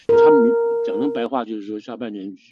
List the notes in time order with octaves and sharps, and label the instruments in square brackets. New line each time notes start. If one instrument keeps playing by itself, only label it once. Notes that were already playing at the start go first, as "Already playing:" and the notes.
[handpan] A#4